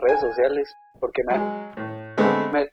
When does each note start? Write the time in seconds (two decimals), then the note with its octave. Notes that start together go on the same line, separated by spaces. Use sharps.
0.09 G#5
1.30 F#3 G#3
1.77 A2
2.17 D3 G#3 A3 B3 C4